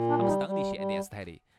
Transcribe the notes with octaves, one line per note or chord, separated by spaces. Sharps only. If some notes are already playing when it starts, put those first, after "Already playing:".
Already playing: A#2
D4
G3
D#4
G3
G3